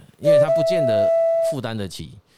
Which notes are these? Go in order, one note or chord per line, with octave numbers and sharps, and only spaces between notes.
D5
E5